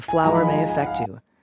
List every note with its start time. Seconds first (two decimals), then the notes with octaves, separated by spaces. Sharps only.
0.08 G#5
0.24 F3 G#3 D#4 A#5
0.35 B5
0.47 G#5
0.69 G#5
0.78 F#5
0.86 F5